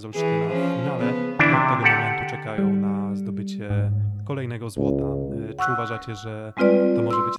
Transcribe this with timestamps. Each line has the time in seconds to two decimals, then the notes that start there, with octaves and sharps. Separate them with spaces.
0.13 E3 G#4
0.48 F3 C#4
0.98 C#3 B3
1.39 D3 E3 D4 E4
1.53 C3
1.83 G4 A4 F#5
2.58 G3
3.70 G#2
4.77 C#2
5.59 F#5 C#6 E6 F#6
6.57 G3 G#3 C4 F4 B4 D5
7.11 C6 E6